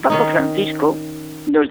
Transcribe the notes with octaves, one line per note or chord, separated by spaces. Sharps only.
D#3 C#4 D#4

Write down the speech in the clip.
Papa Francisco nos